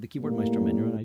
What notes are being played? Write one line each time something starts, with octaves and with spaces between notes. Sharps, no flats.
A2 G3 A#3